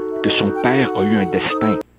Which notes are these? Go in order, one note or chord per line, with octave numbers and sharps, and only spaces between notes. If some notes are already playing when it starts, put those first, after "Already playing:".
Already playing: D#4 F#4 A4
E5
D#5
G5
F#5
D#4 A4 C5 D#6
E6